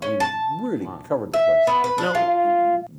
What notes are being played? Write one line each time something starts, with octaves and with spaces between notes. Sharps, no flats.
C#4
A5
E5
B3
B4
D4
F4